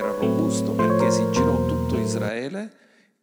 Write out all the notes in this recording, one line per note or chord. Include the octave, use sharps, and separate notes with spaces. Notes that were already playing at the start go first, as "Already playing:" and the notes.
Already playing: B4 C#5
A2 F#3 A3 C4
A2 F3 A3 C5
C#5
A#4 C5
E2 B2 F#3 A#3 A#4 C5
A2 F#3 A3